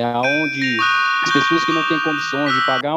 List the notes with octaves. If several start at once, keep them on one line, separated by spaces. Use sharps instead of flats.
G6 D7 D#7
A#6 F7
C#6 D#6 F#6
C#6 G6 G7
D6 F7
E6 F#6 B6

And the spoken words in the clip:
é onde as pessoas que não têm condições de pagar